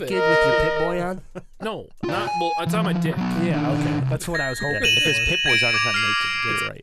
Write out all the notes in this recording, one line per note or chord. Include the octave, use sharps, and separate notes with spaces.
A#4 D#5
F4 D5
G#5
E3 F3
F#3 B3
D#3 D4
C2
G#6 A#6
D#7 E7 F#7
G#6 A#6 D7
D6 G#6 F7
F6 C7 F7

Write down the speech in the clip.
naked with your Pip-Boy on? No, not well. It's on my dick. yeah, okay, that's what I was hoping. if his for. Pip-Boy's on, it's not naked. Get it right.